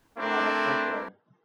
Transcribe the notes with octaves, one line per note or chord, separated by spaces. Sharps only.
A3 C4 D4 E4 A#4